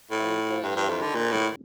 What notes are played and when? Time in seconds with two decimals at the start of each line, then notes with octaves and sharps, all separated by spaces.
0.11 A2
0.63 G2
0.76 G2
0.89 F2
1.02 D3
1.15 A#2
1.31 A2